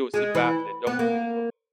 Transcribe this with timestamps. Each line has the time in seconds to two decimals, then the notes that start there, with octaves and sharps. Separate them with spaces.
0.14 G#3
0.35 E3
0.87 B3
0.99 A#3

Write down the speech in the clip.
aussi par les dons de guérison.